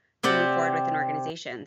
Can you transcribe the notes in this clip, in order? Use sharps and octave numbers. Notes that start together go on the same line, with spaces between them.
C3 C4 G4 D5 F#5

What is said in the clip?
to move forward with an organization.